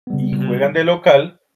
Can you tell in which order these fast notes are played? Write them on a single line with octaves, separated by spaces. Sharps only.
B3 G3 C#3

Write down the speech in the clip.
y juegan de local